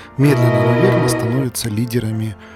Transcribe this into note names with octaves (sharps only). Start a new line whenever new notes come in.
B2 E4 A#4 D#5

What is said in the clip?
медленно, но верно становятся лидерами